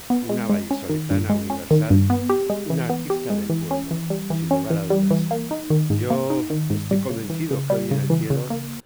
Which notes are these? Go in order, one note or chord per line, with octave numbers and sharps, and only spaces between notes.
B3
G#3
G#3
C#4
D#3
G2
G#3
C#4
D#3
G2
B3
G4
G#3
E3
B3
G4
G#3
E3
C#4
E3
G3
E3
C#4
E3
G3
E3
A#3
D#4
D#3
G#2
A#3
D#4
D#3
G#2
G3
C#3
E3
C#3
G3
C#3
E3
C#3
A#3